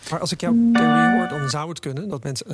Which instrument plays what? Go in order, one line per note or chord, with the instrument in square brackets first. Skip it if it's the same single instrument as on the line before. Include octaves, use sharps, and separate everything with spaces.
[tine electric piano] A#3
[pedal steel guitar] D5 F#5